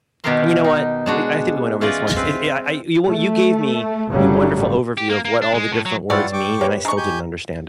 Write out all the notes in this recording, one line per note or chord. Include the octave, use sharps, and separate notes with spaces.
B2 D#3 B3 G4 A#4 C6
D#4
G#3 D4 F#4
E3 C#4 F4 B4 D5 D#5
C4 B4
A3
G1 A2 C#3 F#3 G3
G4
A#3
A#3
D4
G#3
A2
F#3
G2 E4 F4 G4 C#5 D5 F#5 E6
G5 C#6 D6
A#3 G4 B4 C#5
G#3 D4 A#5 C#6
G4 G#5 G6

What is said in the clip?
you know what? We I think we went over this once. It, it, I, I, you you gave me a wonderful overview of what all the different words mean, and I still didn't understand